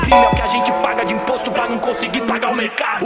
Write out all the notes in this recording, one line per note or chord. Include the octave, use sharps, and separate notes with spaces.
C#5 F#5 A5 B5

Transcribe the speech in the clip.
Crime é o que a gente paga de imposto pra não conseguir pagar o mercado.